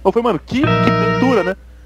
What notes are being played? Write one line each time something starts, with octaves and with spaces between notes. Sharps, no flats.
A#2 F3 F#3 D#4 A#4 E5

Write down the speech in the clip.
Eu falei, mano, que, que pintura, né?